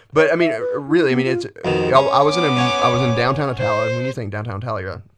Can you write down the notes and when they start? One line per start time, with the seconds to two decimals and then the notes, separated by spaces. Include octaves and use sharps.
0.16 C#5
0.40 E5
0.60 B4
0.88 E4
1.09 B3
1.25 F4
1.65 F2 B2 D#3
1.96 C#4
2.27 B3 D6
2.57 C#4 C#5 F#5
3.59 C5